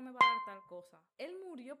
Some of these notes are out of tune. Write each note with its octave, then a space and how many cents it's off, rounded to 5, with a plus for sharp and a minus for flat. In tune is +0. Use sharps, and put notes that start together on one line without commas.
C6 -5